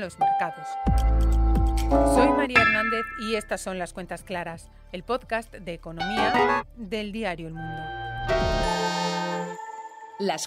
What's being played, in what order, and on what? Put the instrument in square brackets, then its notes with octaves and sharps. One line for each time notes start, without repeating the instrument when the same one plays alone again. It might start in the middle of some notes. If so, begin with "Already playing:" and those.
[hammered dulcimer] G5
C#3 D4 E5
B3 G#4 G#5 B5
[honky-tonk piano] E6 G#6 A6 C7 D7 E7
[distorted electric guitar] F#5 [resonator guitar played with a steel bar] G5
[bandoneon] G2 A3 G5 [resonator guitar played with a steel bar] G4 G#5
[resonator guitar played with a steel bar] A#2 A#3 G#4 [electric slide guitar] B3 B4 [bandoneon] A#5
[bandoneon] C#5 G#5 A5
[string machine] A#2 [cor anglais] G5
[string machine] F3 A4 C5 [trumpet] D#4 [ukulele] F#4 A#4 E5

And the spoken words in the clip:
los mercados. Soy María Hernández y estas son las cuentas claras, el podcast de economía del diario El Mundo. Las